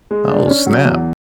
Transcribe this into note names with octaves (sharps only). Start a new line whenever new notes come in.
G#3
D4
C#4
F#3
E2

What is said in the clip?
Oh snap!